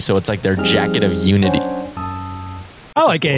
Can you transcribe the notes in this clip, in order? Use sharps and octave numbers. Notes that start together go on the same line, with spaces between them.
F3 G3 C4 D#4 G#4 F6
F#3 C#4 D4 C5 C#5 F#5
F#2 A5 D#6 E6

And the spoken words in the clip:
So it's like their jacket of unity. I like it.